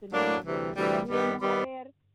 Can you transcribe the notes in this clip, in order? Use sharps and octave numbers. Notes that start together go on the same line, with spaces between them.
A2 F#3 A#3 D4
D2 C3 E3 G3
D2 C3 E3 G3
G2 D#3 G3 B3
D#3 G3 B3